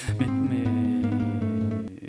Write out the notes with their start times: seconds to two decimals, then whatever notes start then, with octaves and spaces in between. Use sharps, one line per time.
0.08 G#2
0.19 B3
0.27 G#2 C4
0.46 G#2
0.65 G#2 B3
0.85 G#2
1.03 G#2 A#3
1.12 B3
1.20 G#2 A#3
1.41 G#2 A3
1.61 G#2
1.71 A3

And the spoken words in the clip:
Mais, mais